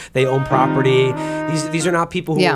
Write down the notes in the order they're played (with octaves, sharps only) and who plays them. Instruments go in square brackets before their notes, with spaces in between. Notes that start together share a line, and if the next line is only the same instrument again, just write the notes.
[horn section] D#4
[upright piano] D#3 G3 C4 F4 [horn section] D#4
[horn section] D4
D#4
[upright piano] F4